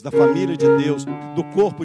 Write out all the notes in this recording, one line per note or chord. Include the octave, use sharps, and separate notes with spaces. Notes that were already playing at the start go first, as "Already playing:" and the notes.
C#3 A#4
C#3 A#4
D3